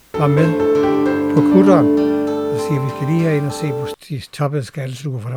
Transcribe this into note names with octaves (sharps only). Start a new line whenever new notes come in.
G2 A4
C5
A3
A4
D3
G4
G2 C5
G2
D5
A3
G3 D5
A4
C4
G3
G3
A4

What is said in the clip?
var med på kutteren og siger, at vi skal lige ind og se på de toppede skaldsuger, for der